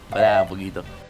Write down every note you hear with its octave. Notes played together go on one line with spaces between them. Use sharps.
F5
E5
D#5
E5